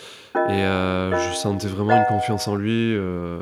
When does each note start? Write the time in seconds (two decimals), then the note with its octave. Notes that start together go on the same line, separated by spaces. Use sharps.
0.35 C#4 F4 A#4 D#5
1.12 C#4 F4 A#4 D#5
1.89 B4 D#5 F#5 A#5